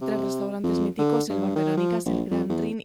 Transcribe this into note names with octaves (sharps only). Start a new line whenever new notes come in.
C3
F2
D3
G2
D#3
F3
A#1
F2
E2